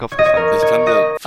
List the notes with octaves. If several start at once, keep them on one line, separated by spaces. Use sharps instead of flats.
C#5
D#5
C#5
A#4
C#5
D#5